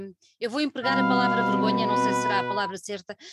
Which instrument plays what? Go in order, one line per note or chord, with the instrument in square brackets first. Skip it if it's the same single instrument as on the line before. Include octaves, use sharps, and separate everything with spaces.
[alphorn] B2 [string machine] G3 C4 [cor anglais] F5 [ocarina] B5
[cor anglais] B4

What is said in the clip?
Eu vou empregar a palavra vergonha, não sei se será a palavra certa,